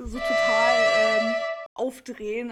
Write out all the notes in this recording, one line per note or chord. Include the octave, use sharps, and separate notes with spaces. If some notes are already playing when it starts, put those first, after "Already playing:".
D5 E5